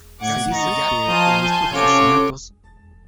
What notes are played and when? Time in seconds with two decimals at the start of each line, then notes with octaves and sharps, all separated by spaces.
0.20 A2 F#5 D6 G#6
0.53 D#5 A#5 C#6 A6
1.08 F3 F5 G#5 A5 C6 D#6 G6
1.73 C3 C#4 F4 F#4 A4 C#5 D6